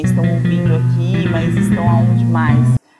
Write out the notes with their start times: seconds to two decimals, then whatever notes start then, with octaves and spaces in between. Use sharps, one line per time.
0.04 B2 F#3
0.23 F3
0.45 F3
0.65 B2
1.14 E3
1.25 A#2 F3
1.35 F3
1.41 E3
1.57 G3
1.72 G#3
1.86 A#2
2.48 B2 A3